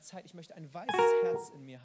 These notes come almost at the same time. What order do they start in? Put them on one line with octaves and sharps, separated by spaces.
G#5 F#4 A#4